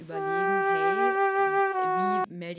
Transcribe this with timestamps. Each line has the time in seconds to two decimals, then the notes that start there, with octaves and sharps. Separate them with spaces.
0.13 G4
1.74 F#4